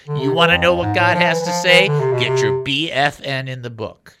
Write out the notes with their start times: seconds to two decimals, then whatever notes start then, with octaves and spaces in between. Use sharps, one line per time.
0.08 D3
0.20 C3
0.36 E3
0.51 F2
0.67 F2
0.82 G#2
0.98 A2
1.13 F3
1.29 E3
1.40 E3
1.45 F3
1.66 E3
1.87 D3
2.00 C3
2.12 B2
2.26 C3